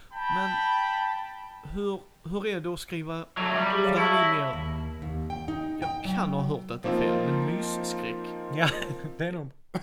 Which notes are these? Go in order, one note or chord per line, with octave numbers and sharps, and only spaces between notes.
G5 A5 B5
F#3 A3 F7
G3
G4 G#4 F#7
C#5 F5
E4 E5 A5 C#6
A#6 B6
D#2
D#2
G5
D#4
G5
F#3
F3 A#3 C4 D#4 F4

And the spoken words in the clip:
Men hur, hur är det att skriva, för det här är ju mer, jag kan ha hört detta fel, men mysskräck. Ja, det är nog